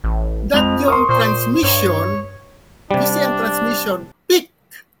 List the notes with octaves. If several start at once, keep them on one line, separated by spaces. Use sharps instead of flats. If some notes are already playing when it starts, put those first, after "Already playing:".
A1
F2 G#3 F7
A#4 C6 C#6 D#6
A#2 C5
G2 C#5
C3 G3 D4